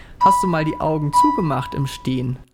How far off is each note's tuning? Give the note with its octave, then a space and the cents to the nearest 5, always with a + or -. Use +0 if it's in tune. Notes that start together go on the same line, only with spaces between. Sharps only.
B5 -5
B5 -5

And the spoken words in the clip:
Hast du mal die Augen zugemacht im Stehen?